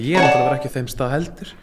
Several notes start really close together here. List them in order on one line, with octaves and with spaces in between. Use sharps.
A#5 C#5 F#5 A5 D5